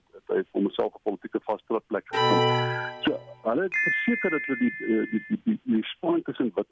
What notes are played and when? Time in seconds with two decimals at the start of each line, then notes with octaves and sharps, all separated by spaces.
2.13 B2 A4 G5 B5
3.72 A6 C7 D#7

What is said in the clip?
dat hy vir homself 'n politieke vaste plek gevind. So hulle het verseker dat hulle die die die die, die, die spanning tussen wit